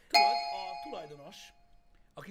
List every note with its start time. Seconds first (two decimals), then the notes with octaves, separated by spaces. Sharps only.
0.14 F5 G#5 C#7